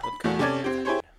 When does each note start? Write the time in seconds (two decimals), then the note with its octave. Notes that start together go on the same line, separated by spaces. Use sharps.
0.03 B5
0.24 E2 A3 F#4
0.39 C3 C#4 A4 D5 G#6
0.64 C4 G4
0.85 E4 G4 G#4 C5 C#5